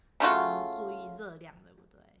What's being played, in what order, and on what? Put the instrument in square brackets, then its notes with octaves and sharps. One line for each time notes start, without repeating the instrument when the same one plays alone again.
[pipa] C#3 A3 F4 F#4